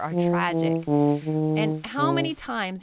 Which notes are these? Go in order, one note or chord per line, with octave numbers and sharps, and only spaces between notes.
F3
E3
D3
D#3
C#3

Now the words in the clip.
are tragic. And how many times